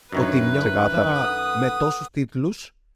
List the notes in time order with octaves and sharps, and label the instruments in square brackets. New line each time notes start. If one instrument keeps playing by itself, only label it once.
[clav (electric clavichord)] F#2 D#3 C#5 [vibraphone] D4 E5 A#5 [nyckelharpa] B4
[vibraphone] A4 F#5 [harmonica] D#6